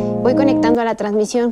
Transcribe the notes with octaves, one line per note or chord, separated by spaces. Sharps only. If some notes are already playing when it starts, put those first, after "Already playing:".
Already playing: A#2 F3 G#3
D#4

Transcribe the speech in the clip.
voy conectando a la transmisión.